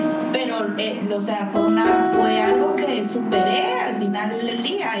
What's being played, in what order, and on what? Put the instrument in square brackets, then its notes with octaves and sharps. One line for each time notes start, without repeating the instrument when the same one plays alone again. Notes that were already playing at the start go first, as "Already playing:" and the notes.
Already playing: [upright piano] D#4
E4
F#4
F#4
G4
F#4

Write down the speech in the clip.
Pero, eh, o sea, fue, una, fue algo que superé al final del día.